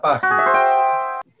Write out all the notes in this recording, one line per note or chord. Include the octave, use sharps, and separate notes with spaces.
F#4
G#4
E5
C5
G5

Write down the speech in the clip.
página.